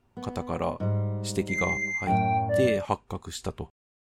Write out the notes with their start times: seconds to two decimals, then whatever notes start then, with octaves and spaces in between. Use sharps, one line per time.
0.17 B3
0.80 G#2 G3
1.48 C7
2.07 F#2 A2 G5
2.49 D5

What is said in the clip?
方から指摘が入って発覚したと。